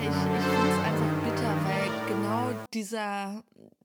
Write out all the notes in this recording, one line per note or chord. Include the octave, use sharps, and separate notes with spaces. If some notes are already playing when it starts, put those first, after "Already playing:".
Already playing: F#2 D3
A4 C5
G2 D#3
A2 A#4 D5